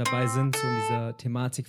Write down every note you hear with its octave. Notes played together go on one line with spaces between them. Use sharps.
C4
A4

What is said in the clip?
dabei sind, so in dieser Thematik